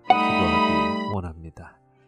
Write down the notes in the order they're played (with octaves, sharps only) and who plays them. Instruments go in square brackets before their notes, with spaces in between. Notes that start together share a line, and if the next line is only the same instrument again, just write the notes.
[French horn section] G3 A3 [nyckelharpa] D#4 D#6 [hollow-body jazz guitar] F#5 [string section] B5